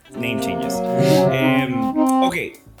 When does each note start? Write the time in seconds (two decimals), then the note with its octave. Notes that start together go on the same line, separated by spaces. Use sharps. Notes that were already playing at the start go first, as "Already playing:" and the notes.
0.09 C3
0.35 A#3
0.62 F#3
0.88 C3
1.09 D#4
1.15 C3 C#4
1.28 F4
1.41 C4 D#4
1.54 C#4
1.67 C4
1.94 C4 D#4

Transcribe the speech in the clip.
Name changes. Em, ok,